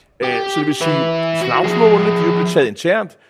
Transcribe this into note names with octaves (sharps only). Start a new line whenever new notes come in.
G4 G5
E4 B4
F#4
F3 G#4